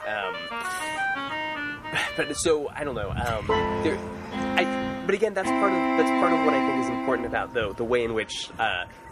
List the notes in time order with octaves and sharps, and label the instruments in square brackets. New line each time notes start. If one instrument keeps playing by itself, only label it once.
[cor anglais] D#5
A#4
D5
A#3
F#4
D#4
G5
C#4
D#4
D4
D#4
D5
[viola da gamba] F2 G#3 [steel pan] A4 B5
[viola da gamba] G#3 C4 F4
[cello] C4 E4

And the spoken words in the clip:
Um, but so I don't know. Um, there, I. But again, that's part of that's part of what I think is important about the the way in which uh,